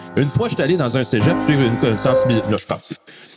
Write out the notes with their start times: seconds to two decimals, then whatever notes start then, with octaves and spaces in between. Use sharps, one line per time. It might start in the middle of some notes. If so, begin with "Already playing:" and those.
Already playing: G#2 F3 C4
1.20 G#1 G#2 G#3 C4
2.07 C5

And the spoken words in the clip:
Une fois, je suis allé dans un cégep sur une, une sensibilisation. Là, je suis parti.